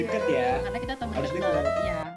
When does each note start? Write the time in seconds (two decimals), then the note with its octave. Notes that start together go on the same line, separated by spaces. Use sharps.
0.09 C5
0.21 B4
0.32 C5
1.18 C5
1.30 C5
1.42 D5
1.54 D#5
1.65 E5
1.76 D#5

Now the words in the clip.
deket ya. Karena kita teman Harus dekat. deket. Iya.